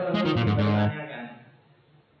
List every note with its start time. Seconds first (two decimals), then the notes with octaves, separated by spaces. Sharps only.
0.14 G#3
0.25 D#3
0.36 A#2
0.47 G#2
0.58 G#2